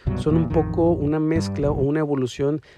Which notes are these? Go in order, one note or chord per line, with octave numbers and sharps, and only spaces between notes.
C2 G2 B2 F#3
D#1 E2 A#2
A1 F2 D#3
G2 G3
F#1 B1